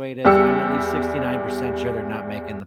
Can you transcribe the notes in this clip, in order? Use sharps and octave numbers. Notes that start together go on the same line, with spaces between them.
E2 G3 G4 E6 C#7